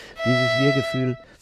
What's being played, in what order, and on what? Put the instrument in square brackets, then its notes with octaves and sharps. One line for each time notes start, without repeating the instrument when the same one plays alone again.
[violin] E5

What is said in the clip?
Dieses Wir-Gefühl